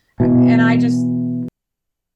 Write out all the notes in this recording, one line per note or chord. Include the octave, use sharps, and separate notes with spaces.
B2 E3